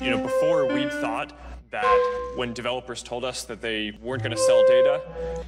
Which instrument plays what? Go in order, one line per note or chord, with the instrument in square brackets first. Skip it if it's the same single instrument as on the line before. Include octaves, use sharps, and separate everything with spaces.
[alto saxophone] C4
C5
D4
[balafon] B4 C6
[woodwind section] A2
C5
E3